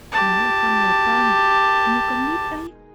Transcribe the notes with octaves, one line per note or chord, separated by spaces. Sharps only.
G4 A5